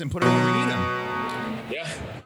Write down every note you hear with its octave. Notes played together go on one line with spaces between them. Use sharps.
B2 F#3